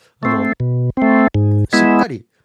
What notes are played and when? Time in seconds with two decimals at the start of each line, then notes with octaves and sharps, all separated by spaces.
0.23 A3 C4
0.60 B2
0.97 A3 C4
1.35 G#2
1.73 G#3 B3 E4